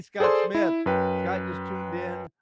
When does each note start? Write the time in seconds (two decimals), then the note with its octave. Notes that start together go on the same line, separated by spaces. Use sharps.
0.20 G#4 A4 C5 D5 C6
0.55 E4
0.86 F#2 B4 G5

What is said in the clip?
Scott Smith. Scott just tuned in.